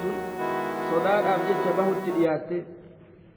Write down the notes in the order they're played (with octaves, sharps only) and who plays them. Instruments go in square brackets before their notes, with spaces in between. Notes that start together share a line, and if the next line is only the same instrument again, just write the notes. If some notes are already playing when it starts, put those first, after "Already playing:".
Already playing: [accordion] D#2 D#3 F#3 [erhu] F#4
[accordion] D#3 G#3 B3 E4 [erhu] F#4
[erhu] F#4
[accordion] D#3 F#3 B3 E4
D#3 F#3 A3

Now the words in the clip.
sun sodaadhaaf jecha bahutti dhiyaatte.